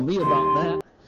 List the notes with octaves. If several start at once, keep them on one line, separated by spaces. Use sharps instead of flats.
D#2 D#3 G3 C6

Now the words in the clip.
me about that.